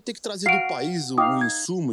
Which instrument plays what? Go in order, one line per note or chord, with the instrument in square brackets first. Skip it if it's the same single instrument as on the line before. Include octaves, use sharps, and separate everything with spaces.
[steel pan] F#4 F5 [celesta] C7 D7
[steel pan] D#4 F5 [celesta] G5 D6 D#6
[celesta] G#6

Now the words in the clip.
ter que trazer do país o, o insumo.